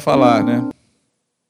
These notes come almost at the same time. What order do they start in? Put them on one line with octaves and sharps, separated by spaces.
A#4 C4 D4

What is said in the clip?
falar, né?